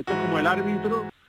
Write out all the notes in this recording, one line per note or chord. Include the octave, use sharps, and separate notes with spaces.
G#2 E3 F#4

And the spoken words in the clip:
Esto es como el árbitro